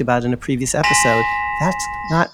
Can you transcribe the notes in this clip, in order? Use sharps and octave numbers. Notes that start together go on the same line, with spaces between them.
G#5 C6 A#6 B6 E7 F7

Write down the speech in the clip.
about in a previous episode, that's not